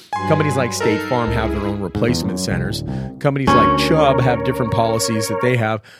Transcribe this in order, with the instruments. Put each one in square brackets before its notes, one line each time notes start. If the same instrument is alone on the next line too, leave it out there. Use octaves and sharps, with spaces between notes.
[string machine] G2 F#3 B4 [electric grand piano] G#5 C6
[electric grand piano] D#4 A4 A#4 [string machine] C7
[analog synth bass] C#2 [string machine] E4 G#4
[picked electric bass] G#2
E2
F#2
C2
D1
C2
[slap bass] D2 [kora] C#4 [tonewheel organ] A#4 C#5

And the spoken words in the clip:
Companies like State Farm have their own replacement centers. Companies like Chubb have different policies that they have,